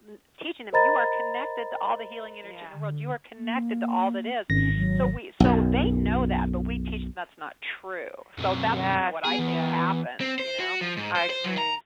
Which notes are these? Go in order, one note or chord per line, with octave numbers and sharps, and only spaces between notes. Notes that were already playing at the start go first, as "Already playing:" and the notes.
A#4 C5 D#5 A#5 B5 A6
D3
A#3
G#1 C#4 A#6
F#3
B1 F#2
F#2 B2 C4
B3 G#4
E2
C4
C5
F#4
F3
G#2
C5
C5
F#3
A#5